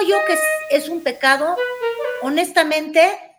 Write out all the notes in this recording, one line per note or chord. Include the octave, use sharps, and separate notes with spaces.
D#5
B4
A#4
D5
B4